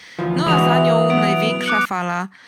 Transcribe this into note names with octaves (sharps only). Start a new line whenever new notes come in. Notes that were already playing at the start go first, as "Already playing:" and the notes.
D2 E3 F3
E3 G#3 D4 F#4 D#6 F7
F#3 B3 D7
D6 F#6 C#7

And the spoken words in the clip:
No a za nią największa fala,